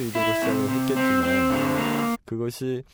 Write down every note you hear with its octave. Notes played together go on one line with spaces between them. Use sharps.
E4
C3
C3
C4
C4
D3
A#3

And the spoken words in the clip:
의도로 시작을 했겠지만 네. 그것이